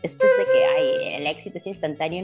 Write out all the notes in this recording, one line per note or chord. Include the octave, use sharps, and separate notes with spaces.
C5
B4
C5